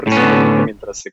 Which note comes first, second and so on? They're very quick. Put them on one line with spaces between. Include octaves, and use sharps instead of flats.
A2 C#4 B3 D3